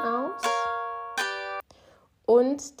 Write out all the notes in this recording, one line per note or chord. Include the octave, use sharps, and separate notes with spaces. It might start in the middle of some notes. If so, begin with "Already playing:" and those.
Already playing: A#4 C#5 F5
A#4 C#5 F5
G4 B4 D5 G5